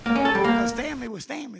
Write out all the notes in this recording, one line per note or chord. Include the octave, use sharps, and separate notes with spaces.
A#3
C#4
A4
G3
A#3